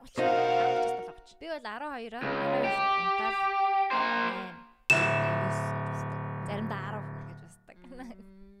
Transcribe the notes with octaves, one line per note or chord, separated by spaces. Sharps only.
B2 D#4 F#4 A#4 C5 F5 F#5
C#2
G4
A#3 C5
D1 E4 E7